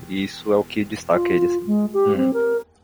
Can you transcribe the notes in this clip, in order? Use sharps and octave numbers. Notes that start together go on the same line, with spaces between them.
F4
G#3
G4
C4
A#4